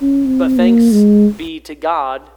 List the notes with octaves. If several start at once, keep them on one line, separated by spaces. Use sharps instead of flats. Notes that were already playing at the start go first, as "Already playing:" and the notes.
Already playing: C#4
C4
A#3
G#3